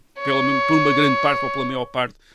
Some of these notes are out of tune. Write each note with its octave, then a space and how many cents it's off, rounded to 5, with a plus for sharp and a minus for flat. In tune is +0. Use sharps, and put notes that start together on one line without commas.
C#5 +15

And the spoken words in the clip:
pela, por uma grande parte ou pela maior parte